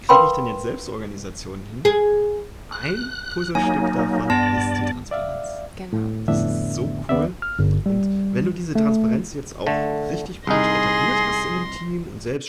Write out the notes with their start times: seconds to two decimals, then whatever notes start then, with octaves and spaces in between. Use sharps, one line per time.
0.09 A#4 B4 F5 G5 B5 C6
1.85 G#4
2.72 F#6
3.55 F#3 A#3 D#4 G#5
4.30 G2 B3 D5 A5 A#6
5.11 D5 E5 F5
5.93 A2
6.28 F2 A2 D3 B3 D4 E5
7.09 D#2 B3 D5 E5
7.42 F6
7.59 G1
7.86 G3
8.75 A3
9.67 D3 A3
10.47 C2 D#4 G#4 C6 A#6